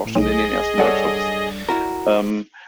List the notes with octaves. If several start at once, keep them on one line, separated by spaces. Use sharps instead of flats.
B1 G#4 D#5
G2 A4 C#5 D5 F#5
E4 F#4 A#4